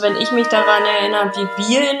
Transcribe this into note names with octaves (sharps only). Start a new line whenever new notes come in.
D#4 D#5
A#4 D5 B5
F5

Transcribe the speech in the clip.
wenn ich mich daran erinnere, wie wir in